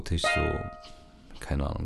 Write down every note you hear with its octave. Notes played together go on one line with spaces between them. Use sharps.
D#5 F5